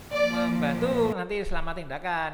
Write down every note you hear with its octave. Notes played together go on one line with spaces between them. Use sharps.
A#2 F3 D5